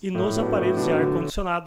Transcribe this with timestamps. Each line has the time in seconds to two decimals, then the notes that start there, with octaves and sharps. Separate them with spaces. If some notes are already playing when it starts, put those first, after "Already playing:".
0.15 A2
0.36 F#3 B3 D4
0.56 A2
0.77 F#3 B3 D4
0.98 D3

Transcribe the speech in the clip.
e nos aparelhos de ar-condicionado